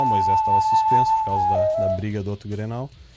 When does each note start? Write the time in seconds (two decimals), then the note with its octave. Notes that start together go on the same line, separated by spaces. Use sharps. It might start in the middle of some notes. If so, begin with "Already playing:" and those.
Already playing: A5
1.36 G#5
1.55 D#5
1.74 E5